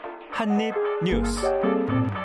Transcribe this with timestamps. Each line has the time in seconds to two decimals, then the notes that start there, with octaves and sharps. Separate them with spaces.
0.46 D#5 F#5
0.76 G#4
1.11 G1 A#3 G#4
1.42 G4 C#5 D#5 F#5 G5
1.63 G3 A#3 C4 G#4 A4 F5
1.92 A#2 C4